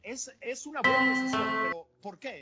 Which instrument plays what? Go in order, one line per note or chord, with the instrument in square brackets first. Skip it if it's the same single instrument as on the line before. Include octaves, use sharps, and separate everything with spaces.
[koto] C4 [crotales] B6
[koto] A3